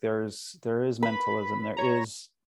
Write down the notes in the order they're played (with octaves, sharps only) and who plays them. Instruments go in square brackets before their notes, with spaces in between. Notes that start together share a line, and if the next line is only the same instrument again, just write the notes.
[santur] B4 [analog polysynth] B5
[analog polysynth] C#5 A#5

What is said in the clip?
There's there is mentalism. There is